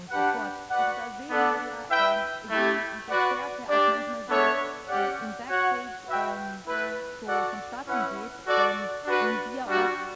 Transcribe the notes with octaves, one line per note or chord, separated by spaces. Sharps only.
D4 G4 B4 F#5
F#4 B4 D5 F#5
B3 D4 A4 D5 F#5
E4 B4 E5 G5
A3 E4 G4
F#4 B4 D5 F#5
D4 G4 D5
B3 D4 A4 C#5 E5
C#4 G4 D5 F#5
F#4 C#5 F#5
F#4 B4 E5 G5
A3 E4 B4
F#4 A4 D5 F#5
C#4 E4 B4 F#5
F#4 A4 D5
D4 F#4 B4
G3 D4 F#4